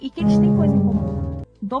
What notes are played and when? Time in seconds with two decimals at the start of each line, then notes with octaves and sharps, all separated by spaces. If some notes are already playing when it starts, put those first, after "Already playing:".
0.20 E2 C#3 G#3
0.54 G2 G3
0.89 D#2 C#3